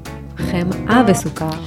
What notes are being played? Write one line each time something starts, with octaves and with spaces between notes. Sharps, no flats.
B2 D#3 F3
A#3 A#4 F5 D6